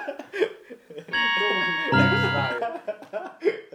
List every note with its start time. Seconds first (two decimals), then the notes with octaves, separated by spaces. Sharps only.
1.13 A#5 C#6 G#6 F#7
1.61 G#6
1.92 G2 C3 F5 A#5 B5 F6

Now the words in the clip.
Itu ekstra ya.